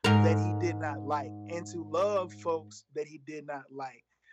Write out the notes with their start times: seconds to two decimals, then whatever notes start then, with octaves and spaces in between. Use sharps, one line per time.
0.04 G#2 A#4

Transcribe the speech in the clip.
that he did not like and to love folks that he did not like.